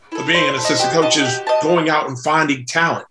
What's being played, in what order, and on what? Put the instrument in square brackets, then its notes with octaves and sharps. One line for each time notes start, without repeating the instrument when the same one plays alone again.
[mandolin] E4 A4
[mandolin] A3 [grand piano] C5
[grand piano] C5
[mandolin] E4 A4
[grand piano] D#5
[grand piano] F#4 [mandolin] G4
[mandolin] D#5 A5
G4
D#5 A5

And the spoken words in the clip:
Being an assistant coach is going out and finding talent,